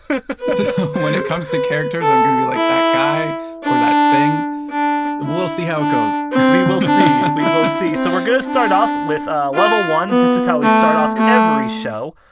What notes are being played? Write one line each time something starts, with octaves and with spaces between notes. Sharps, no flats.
B4
C5
B4
A4
E4
D4
D4
E4
D4
C4
D4
E4
C4
D4
F4
B3
A3
A3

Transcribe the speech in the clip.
so when it comes to characters, I'm going to be like that guy or that thing. We'll see how it goes. We will see. We will see. So we're going to start off with uh, level one. This is how we start off every show.